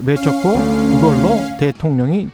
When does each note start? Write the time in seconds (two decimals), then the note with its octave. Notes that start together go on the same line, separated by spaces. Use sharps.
0.16 C#4 F5 C7
0.55 D2 G3 A3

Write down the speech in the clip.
외쳤고 그걸로 대통령이